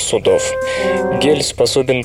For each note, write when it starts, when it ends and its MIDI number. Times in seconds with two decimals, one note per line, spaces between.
0.24 1.22 72
0.78 1.42 54
0.78 1.42 55
0.78 1.42 60